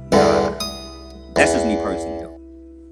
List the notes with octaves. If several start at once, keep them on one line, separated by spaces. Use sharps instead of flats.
E2 G2 D3
D#6
E2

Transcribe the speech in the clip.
Nah. That's just me personally though.